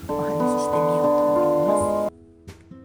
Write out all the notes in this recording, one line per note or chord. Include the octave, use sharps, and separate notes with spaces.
D3
B3
D3
D3
F4
G#3